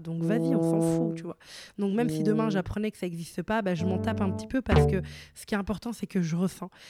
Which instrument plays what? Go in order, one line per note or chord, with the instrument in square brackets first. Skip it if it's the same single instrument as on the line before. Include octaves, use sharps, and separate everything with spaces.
[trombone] E3
D#3
[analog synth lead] G2 [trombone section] A3
[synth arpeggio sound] D#2 D3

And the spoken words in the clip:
Donc vas-y, on s'en fout, tu vois. Donc même si demain j'apprenais que ça n'existe pas, bah, je m'en tape un petit peu parce que ce qui est important c'est que je ressens.